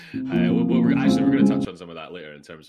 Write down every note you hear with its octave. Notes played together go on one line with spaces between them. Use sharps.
C3
F3 A#3
C3
F3 A#3
C#3
G#3 C4 F4
C#3
G#3 C4 F4